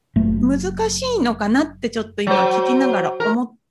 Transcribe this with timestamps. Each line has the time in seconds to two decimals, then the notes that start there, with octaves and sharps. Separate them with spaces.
0.16 F#1 A3
2.27 F#3 C5
3.20 A#4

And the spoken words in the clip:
難しいのかなってちょっと今聞きながら思っ